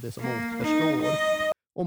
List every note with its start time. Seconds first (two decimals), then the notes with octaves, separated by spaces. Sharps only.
0.20 A#3
0.63 D#4
1.02 D#5